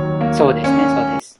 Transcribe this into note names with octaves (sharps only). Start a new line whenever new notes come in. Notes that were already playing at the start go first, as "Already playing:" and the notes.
Already playing: D#2 D#3 F#3 C#5
A#3
C#4